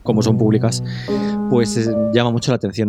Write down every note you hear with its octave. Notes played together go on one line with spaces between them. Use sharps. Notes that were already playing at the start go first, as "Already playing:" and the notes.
B2 F#3
G#3
D5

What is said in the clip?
como son públicas, pues eh, llama mucho la atención.